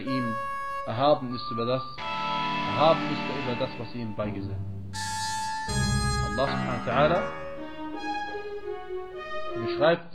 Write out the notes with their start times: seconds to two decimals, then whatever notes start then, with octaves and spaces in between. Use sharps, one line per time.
0.06 C#5
1.31 D6
1.98 D#2 D#3 G3 D4 E5 A5 B5
4.23 A1 G2
4.94 C#4 A5
5.68 G1 C2 B2 G#3 G#4 G#5
6.47 C2
6.71 D#6
6.91 D#2
7.15 C#5
7.59 D#4
7.98 G#5
8.32 G#4
8.67 F#4
9.17 D#5
9.52 F4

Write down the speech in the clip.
ihm, erhaben ist über das, erhaben ist er über das, was sie ihm beigesellen. Allah subhanahu wa ta'ala beschreibt